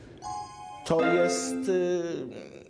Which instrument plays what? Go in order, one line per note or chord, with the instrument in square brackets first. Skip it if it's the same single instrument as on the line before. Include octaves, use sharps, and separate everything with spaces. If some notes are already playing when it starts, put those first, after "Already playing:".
[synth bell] F#5 G#5 C6
[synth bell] C4 A4 E7 [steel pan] D#5 F5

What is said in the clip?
to jest y,